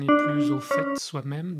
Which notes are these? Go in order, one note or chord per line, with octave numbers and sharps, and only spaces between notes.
D4
C#4